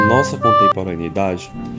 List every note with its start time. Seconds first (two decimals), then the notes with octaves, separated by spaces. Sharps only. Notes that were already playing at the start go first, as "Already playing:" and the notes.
Already playing: C5
0.43 D5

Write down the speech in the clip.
nossa contemporaneidade?